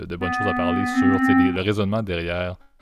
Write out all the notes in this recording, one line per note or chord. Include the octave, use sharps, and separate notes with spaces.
B3
B3
C4
C4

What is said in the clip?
bonnes choses à parler sur le raisonnement derrière